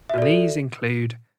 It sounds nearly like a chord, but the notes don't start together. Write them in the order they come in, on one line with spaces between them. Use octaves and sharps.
E5 F#4 D5 A4